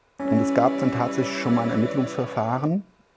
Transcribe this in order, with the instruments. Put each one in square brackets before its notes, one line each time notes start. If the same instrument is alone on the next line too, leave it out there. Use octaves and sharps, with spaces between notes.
[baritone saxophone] E3 [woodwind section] G3 [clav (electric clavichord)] C#4 [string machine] B4 C#5 D5